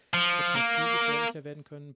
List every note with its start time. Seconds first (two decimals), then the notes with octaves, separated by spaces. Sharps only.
0.14 F3
0.55 A#3